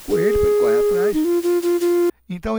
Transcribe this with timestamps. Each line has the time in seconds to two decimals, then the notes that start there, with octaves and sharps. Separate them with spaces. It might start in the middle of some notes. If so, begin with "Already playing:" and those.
0.10 G#4
1.14 D#4
1.25 F4
1.43 F4
1.63 F4
1.81 F4